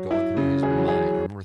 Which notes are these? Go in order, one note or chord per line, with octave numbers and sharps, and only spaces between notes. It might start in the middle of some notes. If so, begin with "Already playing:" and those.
Already playing: F#3
E4
C#3
F#3 G#4
E3
F#3
G#4